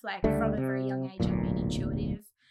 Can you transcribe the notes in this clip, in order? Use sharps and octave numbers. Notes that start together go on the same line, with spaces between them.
C#2 D3 G3 A3
C3
D1 B1 A#2